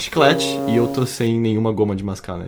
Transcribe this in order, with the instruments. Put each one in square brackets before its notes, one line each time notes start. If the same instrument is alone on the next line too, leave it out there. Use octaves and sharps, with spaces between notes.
[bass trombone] C#3 [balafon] G4 A#4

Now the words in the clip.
chiclete, e eu tô sem nenhuma goma de mascar, né?